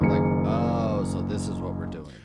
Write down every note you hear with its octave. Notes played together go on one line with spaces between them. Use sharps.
F#1 D#3 A#3 G#4 C#7